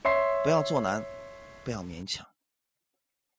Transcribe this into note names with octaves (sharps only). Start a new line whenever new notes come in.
C#5 E5 C6 C7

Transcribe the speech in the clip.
不要做难，不要勉强。